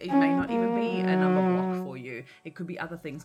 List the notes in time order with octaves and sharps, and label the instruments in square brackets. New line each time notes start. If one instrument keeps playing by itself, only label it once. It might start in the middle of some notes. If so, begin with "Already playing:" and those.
[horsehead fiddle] C#4
A#3
F#3